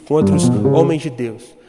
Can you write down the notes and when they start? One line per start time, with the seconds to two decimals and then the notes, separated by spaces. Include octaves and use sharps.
0.21 G2
0.32 F3
0.43 B2
0.54 G#2
0.65 C#3